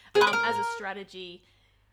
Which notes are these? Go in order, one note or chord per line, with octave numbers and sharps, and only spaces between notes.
G#4
B4
D5
A#4